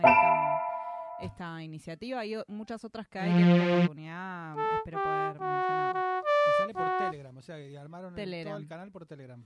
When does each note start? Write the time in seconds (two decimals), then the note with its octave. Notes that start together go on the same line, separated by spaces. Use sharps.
0.04 E5 F5 A5 B5 D7 E7
3.17 F3
4.56 A4
4.95 G4
5.41 F#4
5.94 F#4
6.25 D5
6.76 F#4